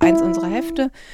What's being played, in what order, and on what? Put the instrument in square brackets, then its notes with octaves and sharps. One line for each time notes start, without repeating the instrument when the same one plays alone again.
[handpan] E4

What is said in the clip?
eins unserer Hefte.